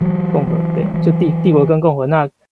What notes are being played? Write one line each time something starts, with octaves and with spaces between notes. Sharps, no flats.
E3 F#3
E3 F#3
G3
E3 F#3